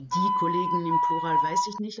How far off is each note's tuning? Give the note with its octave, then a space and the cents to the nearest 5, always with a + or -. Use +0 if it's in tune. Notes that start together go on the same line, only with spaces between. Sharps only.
B5 +25
B5 -25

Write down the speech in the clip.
die Kollegen im Plural weiß ich nicht,